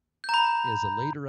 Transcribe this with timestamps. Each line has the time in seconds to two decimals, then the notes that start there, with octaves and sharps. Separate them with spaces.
0.24 G6
0.29 A#5
0.34 B5